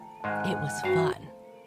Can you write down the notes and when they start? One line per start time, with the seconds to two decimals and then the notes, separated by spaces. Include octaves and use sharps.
0.24 G#2 D#3 G#3 F#5 G#5 F#6
0.84 G2 F#4 F5 A#5